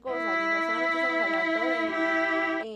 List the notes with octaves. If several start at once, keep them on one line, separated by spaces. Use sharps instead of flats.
E4
E4 G4